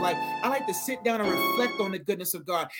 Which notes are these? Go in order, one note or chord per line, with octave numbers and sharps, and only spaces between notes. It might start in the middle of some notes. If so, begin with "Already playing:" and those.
Already playing: D3 F3 G#3 B3 A5
F3 G#3 C#4 E4 G4 C#6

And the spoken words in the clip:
Like i like to sit down and reflect on the goodness of god.